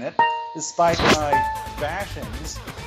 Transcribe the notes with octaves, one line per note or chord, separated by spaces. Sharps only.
A#5
A5